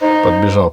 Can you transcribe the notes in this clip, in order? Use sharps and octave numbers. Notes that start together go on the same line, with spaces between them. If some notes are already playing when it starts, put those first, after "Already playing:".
Already playing: D#4 C5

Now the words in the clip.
Подбежал